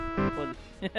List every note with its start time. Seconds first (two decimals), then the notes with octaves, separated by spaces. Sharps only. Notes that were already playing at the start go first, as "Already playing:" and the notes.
Already playing: E4
0.17 G2 D3 G3 C4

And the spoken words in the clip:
Foda-se.